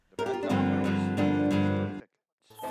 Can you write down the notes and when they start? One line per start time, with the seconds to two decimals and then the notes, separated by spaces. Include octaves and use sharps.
0.19 A#4
0.26 G4
0.33 F4
0.43 D4
0.49 G2 D3 F3 A#3 C4
0.84 G2 D3 F3 A#3
1.17 G2 D3 F3 A#3 D4
1.51 G2 D3 F3 A#3